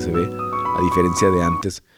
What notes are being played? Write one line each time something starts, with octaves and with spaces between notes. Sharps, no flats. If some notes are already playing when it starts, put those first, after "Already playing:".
Already playing: G#2 F#3 B3
E6
D#6
C#6
B5
B5
C#6
C#6
C#6